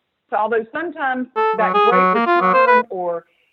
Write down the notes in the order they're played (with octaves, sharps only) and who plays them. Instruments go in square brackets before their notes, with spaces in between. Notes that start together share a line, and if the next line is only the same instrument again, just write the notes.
[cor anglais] A4
F#3
G#4
F#3
A#3
F4
F#3
C5
B4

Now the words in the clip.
So although sometimes that great return or